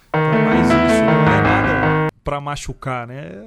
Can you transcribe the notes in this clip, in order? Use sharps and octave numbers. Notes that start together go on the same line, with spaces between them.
D#3
A3
E2
E4
A3
D#3
G#2
G#1
G#1
D#3